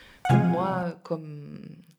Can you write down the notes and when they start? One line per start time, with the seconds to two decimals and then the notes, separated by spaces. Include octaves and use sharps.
0.25 F#5
0.30 C3 F3 G#3 F5 G#5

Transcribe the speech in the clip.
pour moi comme